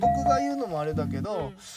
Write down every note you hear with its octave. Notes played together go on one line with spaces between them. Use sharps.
D#2 C#3 G#3 F5
F5
G2 F3 A#3 C#4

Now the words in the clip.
僕が言うのもあれだけど、うん。